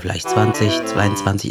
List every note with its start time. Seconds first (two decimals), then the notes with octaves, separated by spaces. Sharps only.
0.25 E3 F#4
0.54 D3 E4
0.68 B2
0.82 A2 C4
0.96 G2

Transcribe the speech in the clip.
vielleicht 20, 22.